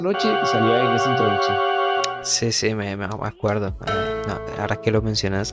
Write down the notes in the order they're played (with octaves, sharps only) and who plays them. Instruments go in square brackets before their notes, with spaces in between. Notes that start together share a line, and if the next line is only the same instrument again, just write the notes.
[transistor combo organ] G4 C#5 F5 F#5
[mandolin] A3